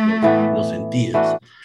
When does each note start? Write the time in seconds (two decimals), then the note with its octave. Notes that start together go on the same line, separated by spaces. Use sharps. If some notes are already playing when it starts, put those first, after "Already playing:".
Already playing: A3
0.23 A2 E3 B3
1.14 E3 A3 D4 F#4